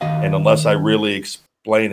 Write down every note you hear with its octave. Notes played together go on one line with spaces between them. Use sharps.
D#3 F#4 D#5 F5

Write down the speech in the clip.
and unless I really explain